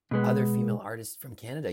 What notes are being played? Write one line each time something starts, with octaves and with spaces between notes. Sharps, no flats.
B2 G#3 B3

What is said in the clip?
other female artists from Canada.